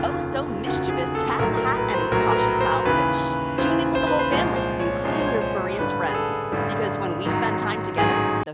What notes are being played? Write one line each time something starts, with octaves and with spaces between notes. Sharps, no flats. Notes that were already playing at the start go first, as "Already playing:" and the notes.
Already playing: F1 D#2 C#3 F4
F1 D#2 C#3 F#4
G#4
A4
A#1 A2 F#3 A#4
A#4
B4
C5
A#1 A2 F#3 A#4
A#4
B4
C5
D#2 C#3 E3 B4
D#2 C#3 E3 C5
C5
B4
C5
C2 A#2 F3 G#3 C5
C5
C#5
C2 A#2 F3 G#3
C#5
C5
C#5
C5
A1 G2 D3 G3 B4
G#4
A4
A1 G2 D3 G3
A1 G#2 D#3 F#3
A1 G#2 D#3 F#3 G#4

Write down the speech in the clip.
oh so mischievous Cat in the Hat and his cautious pal Fish. Tune in with the whole family, including your furriest friends, because when we spend time together, the